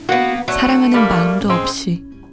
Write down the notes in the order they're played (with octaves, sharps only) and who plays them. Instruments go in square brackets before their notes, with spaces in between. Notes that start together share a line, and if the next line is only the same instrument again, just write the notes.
[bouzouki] A#3 B3 [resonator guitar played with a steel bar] F#4
[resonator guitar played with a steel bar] F#3 [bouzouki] A3
[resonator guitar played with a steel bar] G3 A#3
G#3 C4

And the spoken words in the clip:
사랑하는 마음도 없이